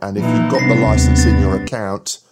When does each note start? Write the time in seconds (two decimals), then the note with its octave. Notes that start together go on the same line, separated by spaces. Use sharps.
0.17 A#2 E3 F3 D#4
0.55 G2 C3 B3 C4 D4 A#6 C7
0.87 D#2
1.19 A6